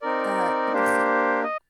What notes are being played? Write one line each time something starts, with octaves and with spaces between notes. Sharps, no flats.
C4 D#4 A#4 D5
A#3 D4 G4 C5
D#5